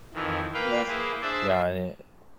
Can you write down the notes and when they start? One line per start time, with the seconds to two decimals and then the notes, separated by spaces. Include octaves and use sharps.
0.14 F2 D#3 E3
0.54 A#3 B4 F5 G5
0.88 A#3 E4 G#4 B4 C5
1.22 D4 G#4 C5 D5 E5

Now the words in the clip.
Evet. Yani